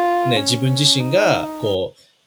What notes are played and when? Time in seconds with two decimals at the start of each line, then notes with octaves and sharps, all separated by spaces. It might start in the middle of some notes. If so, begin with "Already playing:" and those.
Already playing: F4
0.37 C#4
1.00 D#4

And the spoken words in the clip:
ね、自分自身が、こ